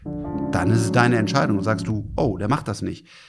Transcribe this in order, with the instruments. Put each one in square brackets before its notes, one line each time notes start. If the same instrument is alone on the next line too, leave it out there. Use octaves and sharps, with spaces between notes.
[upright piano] D3 [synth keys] F3
[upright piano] F3
[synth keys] G#3 C#4
[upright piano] D3
[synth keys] F3 [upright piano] F#3
[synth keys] G#3 C#4
F3
G#3 C#4
F3